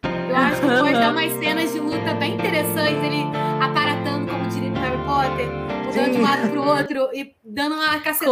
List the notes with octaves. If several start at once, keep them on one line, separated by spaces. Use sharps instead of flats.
C2 C3 F3 C4 D#4
C2 C3 F3 C4 D#4
C3 G3 A#3
C3 G3 A#3
A2 F3 A#3 D4
A2 F3 A#3 D4
D3 F3 A3 D4 A4
D3 F3 A3 D4 A4
A2 F3 C4
A2 F3 C4
D#2 D3 G3 C4 F4
D#2 D3 G3 C4 F4
C2 C3 G3 A#3 D4
C2 C3 G3 A#3 D4
D3 G3